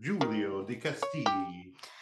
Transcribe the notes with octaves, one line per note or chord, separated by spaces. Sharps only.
D#3
C#5
G4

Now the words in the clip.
Giulio Di Casti.